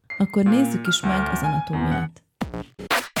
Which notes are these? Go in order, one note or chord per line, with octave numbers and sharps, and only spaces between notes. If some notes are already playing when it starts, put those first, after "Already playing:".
C7
A#2
F6
D2
G#5
E2
F#5